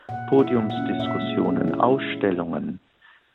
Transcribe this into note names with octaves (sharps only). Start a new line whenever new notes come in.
A#2 F#5
E4
E5
A#2
F#5
C#4
A#2 E5
G#3
C#4
E4
G#3
G#3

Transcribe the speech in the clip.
Podiumsdiskussionen, Ausstellungen